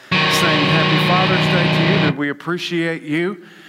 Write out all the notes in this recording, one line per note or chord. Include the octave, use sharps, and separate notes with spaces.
D#3 F#3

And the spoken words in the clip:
saying Happy Father's Day to you, that we appreciate you.